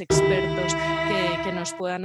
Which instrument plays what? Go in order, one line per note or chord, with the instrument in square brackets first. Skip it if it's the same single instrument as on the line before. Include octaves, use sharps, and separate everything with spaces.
[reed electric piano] C#2 D#3 [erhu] E4 [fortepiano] G4